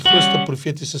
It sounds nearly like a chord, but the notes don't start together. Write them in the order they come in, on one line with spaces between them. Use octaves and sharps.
F#4 G3 C#4